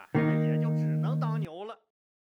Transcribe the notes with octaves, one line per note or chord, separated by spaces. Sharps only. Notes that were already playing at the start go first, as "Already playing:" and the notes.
D#3 A#3 D#4